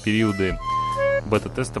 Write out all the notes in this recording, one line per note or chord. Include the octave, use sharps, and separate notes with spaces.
E5
C6
C#5